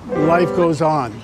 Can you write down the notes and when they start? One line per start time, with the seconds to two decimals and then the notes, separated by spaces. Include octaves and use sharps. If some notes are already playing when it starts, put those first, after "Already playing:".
0.09 B3
0.12 C5
0.15 G4
0.19 C#4
0.22 G3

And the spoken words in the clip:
life goes on.